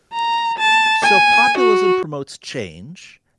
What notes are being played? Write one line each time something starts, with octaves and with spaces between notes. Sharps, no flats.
A#5
A5
G#5
F#4